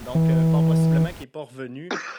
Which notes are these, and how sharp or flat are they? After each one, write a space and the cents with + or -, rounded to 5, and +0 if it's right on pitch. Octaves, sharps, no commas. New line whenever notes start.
E3 -25